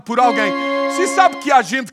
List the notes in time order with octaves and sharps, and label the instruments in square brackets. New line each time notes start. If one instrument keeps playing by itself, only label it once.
[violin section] C#4 F4 C6 [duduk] C#5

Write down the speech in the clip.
por alguém. Você sabe que há gente